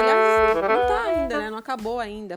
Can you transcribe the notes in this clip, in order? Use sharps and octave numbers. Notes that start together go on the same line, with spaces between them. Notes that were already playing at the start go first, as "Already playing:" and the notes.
Already playing: A3
E3
G3
A3
B3
E4
D4